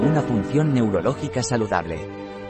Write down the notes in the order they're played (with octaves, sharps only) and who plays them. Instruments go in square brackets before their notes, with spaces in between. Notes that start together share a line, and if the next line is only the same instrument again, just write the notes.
[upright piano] D3 G3 B3 D#4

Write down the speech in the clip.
una función neurológica saludable.